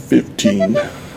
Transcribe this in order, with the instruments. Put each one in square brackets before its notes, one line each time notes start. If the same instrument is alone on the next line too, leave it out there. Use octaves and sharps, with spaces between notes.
[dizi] D5
E5
D5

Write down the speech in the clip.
15.